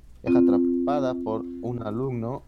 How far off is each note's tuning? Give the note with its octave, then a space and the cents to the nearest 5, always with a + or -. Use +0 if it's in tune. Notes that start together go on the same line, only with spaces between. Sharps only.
C4 +0 F4 -10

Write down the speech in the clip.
es atrapada por un alumno